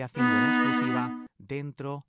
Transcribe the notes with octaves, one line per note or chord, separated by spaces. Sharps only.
B3 D#4